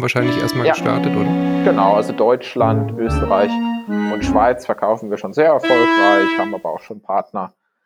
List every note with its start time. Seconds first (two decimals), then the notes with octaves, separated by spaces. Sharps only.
0.19 D4 E4 D5
0.78 F3 B3 C#4
2.58 A2 C#3
2.90 A#2
3.06 D2 C#3 D4 D5 G5 E6
3.21 A#3 A#5
3.87 G#3 D#4 F#6 B6
4.21 A#1 F2 C4 C#4 G#5
5.64 E4